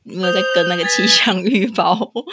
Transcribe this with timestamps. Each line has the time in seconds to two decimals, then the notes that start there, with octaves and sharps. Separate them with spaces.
0.23 C5 D#6 G6 F7
0.83 B4 G#5 G#6 A6 B6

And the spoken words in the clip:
你有在跟那个气象预报？